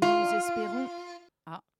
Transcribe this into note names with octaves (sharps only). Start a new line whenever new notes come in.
F4